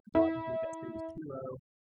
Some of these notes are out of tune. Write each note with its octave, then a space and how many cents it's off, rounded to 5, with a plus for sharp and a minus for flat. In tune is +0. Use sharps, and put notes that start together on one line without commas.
E4 -25